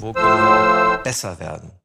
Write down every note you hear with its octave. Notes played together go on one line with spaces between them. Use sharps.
A2 F3 C5 E6